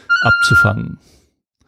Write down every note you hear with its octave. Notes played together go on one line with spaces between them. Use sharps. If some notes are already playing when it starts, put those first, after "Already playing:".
F6
F#6
F6